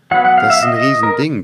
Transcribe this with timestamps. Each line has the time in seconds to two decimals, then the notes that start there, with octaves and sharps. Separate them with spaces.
0.11 F#3 B3 F#5
0.24 F#5
0.38 F5
0.50 E5
0.63 D#5
1.03 A#4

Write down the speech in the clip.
das ist ein Riesending.